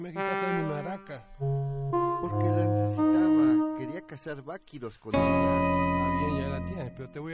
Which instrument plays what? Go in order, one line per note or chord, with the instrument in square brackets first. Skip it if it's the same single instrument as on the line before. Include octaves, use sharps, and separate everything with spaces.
[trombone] G3
[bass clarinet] C#3
F4
G#2
D#4
[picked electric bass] F1 C3 F3 [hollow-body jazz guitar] C#4 [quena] D#5 [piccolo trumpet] B5